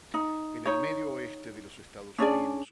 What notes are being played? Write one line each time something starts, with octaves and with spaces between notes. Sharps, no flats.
D#4
D#4 C#5
C#4 D4 G#4 D5